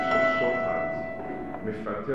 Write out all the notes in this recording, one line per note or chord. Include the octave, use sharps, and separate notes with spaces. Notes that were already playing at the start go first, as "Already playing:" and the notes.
Already playing: E5 F#5
E5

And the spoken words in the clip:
ששוחד מפתה